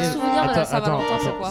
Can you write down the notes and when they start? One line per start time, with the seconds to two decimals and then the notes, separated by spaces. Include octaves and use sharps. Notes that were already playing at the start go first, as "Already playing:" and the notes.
0.19 C4 A#4
0.98 D4 A#4